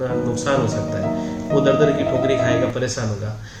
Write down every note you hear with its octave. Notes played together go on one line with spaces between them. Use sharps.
D#2 D#3 F#3 B4
D#2 D#3 F#3 C#5
D#5
D#5
D#2 D#3 F#3 E5
D#2 D#3 F#3 D#5
D#5
E5
F#2 E3 D#5
E5
D#5
E5
D#5
E5
F#2 E3 D#5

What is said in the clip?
नुकसान हो सकता है। वो दर दर की ठोकरी खाएगा, परेशान होगा।